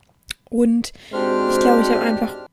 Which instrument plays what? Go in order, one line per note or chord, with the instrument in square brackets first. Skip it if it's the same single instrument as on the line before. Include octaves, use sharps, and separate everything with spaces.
[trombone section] G#2 G#3 C4 [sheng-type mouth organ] D4 G4 F6 [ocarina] F#4 [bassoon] C5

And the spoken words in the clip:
Und ich glaube, ich habe einfach